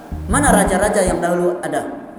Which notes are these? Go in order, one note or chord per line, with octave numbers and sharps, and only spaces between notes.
D#2
G#1 E3
F#3
G3
G3
B3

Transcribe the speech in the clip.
Mana raja-raja yang dahulu ada?